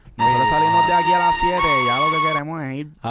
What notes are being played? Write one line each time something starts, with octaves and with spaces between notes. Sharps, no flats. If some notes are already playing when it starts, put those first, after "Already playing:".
A#5
C#6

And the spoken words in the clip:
nosotros salimos de aquí a las 7 y ya lo que queremos es ir a,